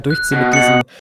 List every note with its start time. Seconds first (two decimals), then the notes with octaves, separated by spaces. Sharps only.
0.10 F#6
0.32 B2
0.53 B2 C#7 F#7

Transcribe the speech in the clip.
durchziehen mit diesem